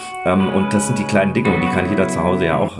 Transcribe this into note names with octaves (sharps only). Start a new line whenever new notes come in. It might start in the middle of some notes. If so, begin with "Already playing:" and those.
Already playing: F#4
C#3 G#3 C#4 B4
C#3 F#3 B3 F#4
F#4
E4
C#3 E3